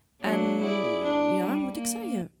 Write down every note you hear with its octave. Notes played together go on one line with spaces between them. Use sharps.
F#3 A#3 D4
E4 G#4 D5
D4
G3
A#3